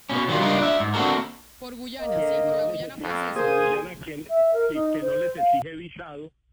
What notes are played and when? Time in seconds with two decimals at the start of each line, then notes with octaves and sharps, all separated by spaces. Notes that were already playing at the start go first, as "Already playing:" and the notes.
0.10 B2 C#4
0.28 D#3 F#3 G3 B3 F4
0.40 C#2 G3 D4 F4 A#4 D#5
0.59 D4 E5
0.80 G#2
0.94 A#3 C4 D4 F#4 A4 A#4
2.00 A#3 D#5
3.02 F2
3.36 A#3 G#4 C5 G#5 D#6
4.30 E5
4.53 A#4
4.73 D#4
5.02 C5
5.38 F5